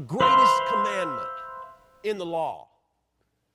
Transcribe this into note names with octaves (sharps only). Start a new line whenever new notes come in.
B4 C5 E5 F5 C6